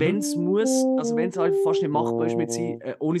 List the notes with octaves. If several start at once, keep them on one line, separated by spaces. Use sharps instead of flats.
D4
C4
A#3
G4
A#2
A#2